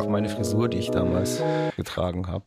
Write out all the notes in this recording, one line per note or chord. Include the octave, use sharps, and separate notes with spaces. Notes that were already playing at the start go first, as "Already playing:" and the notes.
Already playing: G#2 G#4 C#5 E5 G#5
A#2 G#4 B4 D#5
B2 D#4 G#4 B4 D#5
D#3 F#4 B4 D#5 G#5